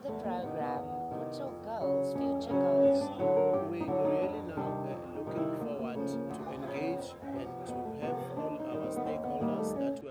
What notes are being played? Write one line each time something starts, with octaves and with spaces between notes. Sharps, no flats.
E2 A3
A#3
C3 D#3 B3
B3
E2
C3 D#3
F2
C#3 F#3
F2 C#4
C#3 F#3 C#4
G2 C#4
D4
D3 F#3 E4
A#4
G2 G4
D#4
D3 F#3 E4
D#4
F2 D4
C3 D#3 G3 D4
F2
D#4
C3 D#3 G3
E4
D2 A#3
A#3
C#3 F3 A3
A#3
D2
C4
C#3 F3
B3
F2 C4
C#4
C3 F3
B3
F2 B3
A3
C3 F3 B3
C4
D#2 D4
D#4
D#3 G3
C4
B3
D#2 C4
B3
D#3 G3 A#3
A3
C#4